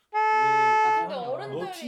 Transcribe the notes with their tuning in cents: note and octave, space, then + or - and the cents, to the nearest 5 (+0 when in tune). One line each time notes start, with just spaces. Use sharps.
A4 -25